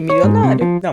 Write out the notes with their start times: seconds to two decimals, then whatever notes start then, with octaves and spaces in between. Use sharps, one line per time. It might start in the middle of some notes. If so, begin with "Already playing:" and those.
0.10 C#5
0.23 G#2
0.43 C3
0.61 F3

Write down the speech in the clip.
Milionário. Não,